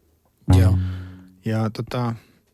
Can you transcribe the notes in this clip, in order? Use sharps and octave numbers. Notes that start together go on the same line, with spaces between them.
F#2